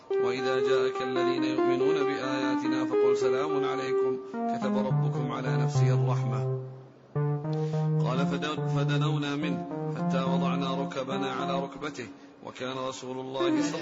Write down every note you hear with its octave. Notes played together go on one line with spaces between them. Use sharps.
G4
G4
G#4
G4
G4
F4
D#4
F4
G4
G4
D4
D4
D#4
G#4
G4
G4
A#3
G#3
D3
D#3
D3
D3
C3
D3
D#3
D#3
F3
D3
F3
D#3
F3
F3
G3
F3
F4
D#4
D4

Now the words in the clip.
وإذا جاءك الذين يؤمنون بآياتنا فقل سلام عليكم كتب ربكم على نفسه الرحمة. قال فدنونا منه حتى وضعنا ركبنا على ركبته وكان رسول الله يعني صلى